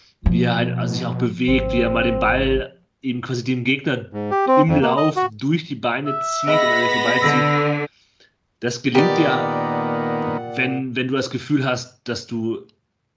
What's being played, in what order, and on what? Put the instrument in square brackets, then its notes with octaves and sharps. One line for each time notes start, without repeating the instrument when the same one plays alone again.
[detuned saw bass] B2 [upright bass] F3
[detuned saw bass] G#1 [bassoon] C4
[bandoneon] G#2
G4
C4
F2
A#3
D#5
F#4
[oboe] E5
[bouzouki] G#3 [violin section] B3 B5 A#6
[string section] D3 [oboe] E6
[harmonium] A#2 F#5 [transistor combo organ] D#3 A#3 B3 [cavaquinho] G4 D5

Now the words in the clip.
wie er halt sich auch bewegt, wie er mal den Ball eben quasi dem Gegner im Lauf durch die Beine zieht und an den vorbeizieht, das gelingt dir, wenn, wenn du das Gefühl hast, dass du